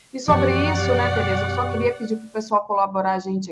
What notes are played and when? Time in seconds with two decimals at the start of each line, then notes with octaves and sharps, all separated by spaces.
0.28 F#2 B2 E3 F3 G4 D5 F#5 C#6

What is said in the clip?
E sobre isso, né, Tereza, eu só queria pedir para o pessoal colaborar a gente